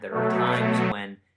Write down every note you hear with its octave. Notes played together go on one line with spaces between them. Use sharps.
B2 F#3 A3